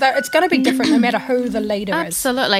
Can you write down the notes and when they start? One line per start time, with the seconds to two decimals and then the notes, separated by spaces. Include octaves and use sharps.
0.14 F#6
0.53 C4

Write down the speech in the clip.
It's going to be different no matter who the leader Absolutely.